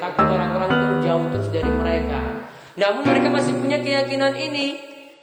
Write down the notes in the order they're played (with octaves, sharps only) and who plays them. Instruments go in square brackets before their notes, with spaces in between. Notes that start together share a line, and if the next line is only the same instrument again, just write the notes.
[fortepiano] D#2 E6 [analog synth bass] A3
[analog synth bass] D#3 [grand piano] B3 F6 F#7
[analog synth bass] G#2
[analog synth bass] C#2 [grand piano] A3 B3
[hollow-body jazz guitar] B2 C#4 D4 F4 G4